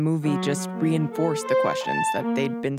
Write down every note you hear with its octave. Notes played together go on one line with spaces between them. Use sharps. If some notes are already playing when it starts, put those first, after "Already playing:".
F#3
A#3
A4
C5
A5
A#3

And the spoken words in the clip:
movie just reinforced the questions that they'd been